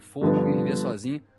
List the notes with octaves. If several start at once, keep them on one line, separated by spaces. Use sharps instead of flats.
G2 D3 F3 B3